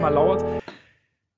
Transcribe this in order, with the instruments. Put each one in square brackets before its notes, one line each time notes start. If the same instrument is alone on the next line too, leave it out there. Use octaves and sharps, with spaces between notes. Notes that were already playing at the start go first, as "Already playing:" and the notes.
Already playing: [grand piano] E1 E2 B2 D5
A4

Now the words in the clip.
mal lauert.